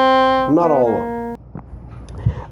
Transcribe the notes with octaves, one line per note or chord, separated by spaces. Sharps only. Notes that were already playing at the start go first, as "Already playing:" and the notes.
Already playing: C4
B3
A#3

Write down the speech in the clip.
I'm not all alone.